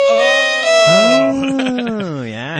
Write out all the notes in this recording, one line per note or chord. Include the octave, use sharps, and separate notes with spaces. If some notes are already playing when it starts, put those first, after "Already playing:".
Already playing: C#5
D#5
E5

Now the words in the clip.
oh! Oh yeah.